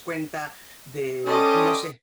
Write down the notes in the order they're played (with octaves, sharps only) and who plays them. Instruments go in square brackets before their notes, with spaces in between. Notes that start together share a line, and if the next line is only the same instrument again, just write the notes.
[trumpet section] G3 C6 D#6 [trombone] C#4 [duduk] A4 [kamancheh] D#5 D6